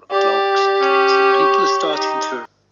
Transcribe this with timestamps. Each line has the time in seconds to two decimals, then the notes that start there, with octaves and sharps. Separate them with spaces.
0.11 G4 D5
0.81 C#4
1.31 C#5
1.92 D#4